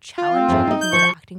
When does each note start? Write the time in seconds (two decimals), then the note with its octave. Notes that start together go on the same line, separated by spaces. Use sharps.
0.18 F4
0.32 C4
0.48 F2 G#2 A3
0.67 D#4 D#5
0.81 G6
0.93 F3 C#6